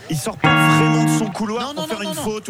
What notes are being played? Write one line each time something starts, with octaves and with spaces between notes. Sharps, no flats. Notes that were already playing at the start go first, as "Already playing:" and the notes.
D#3 A#3 C#5